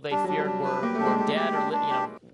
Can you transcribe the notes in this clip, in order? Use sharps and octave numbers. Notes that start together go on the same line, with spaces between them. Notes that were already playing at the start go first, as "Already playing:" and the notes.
G3 D4
F#3 D4
G3
D4
B4
A#3 G4
A3
D4
G#3
A3 G4
G4
D4
D4
G4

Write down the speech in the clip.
they feared were, were dead or you know